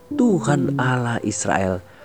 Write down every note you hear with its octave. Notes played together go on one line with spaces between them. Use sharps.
D4
A3
F3
C#3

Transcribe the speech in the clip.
Tuhan Allah Israel